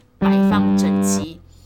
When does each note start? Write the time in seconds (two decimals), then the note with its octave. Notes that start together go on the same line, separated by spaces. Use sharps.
0.22 G3
0.52 G2